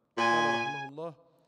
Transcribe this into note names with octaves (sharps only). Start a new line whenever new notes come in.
A#2 G#5